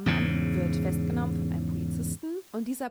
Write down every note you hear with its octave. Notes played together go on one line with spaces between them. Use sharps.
E2 G#2 C#3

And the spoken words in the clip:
Mann wird festgenommen von einem Polizisten und dieser